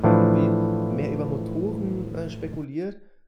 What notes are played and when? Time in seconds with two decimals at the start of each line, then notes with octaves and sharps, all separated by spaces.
0.04 A2 E3 F3 D4